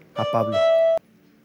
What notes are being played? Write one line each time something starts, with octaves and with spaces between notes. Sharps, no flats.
D5
E5